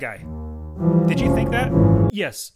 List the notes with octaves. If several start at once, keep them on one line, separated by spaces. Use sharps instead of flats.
D#2
E3 F3 G3
F#1 C#2 C3 F3 C#4
G#1 F#2 E3 F3 G#3 C#4